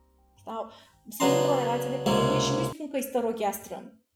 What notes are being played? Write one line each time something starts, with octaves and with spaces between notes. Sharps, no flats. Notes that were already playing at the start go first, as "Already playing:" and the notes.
C#3 F#3 B3 D4 A#5 C6
C#2 G#2 C3 G#3 A#3